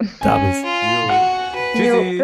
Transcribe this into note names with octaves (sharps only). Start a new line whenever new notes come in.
C#4 G#5
F4
F#4 F#5
B4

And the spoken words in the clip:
da bist. Jo. Jo, Tschüssi.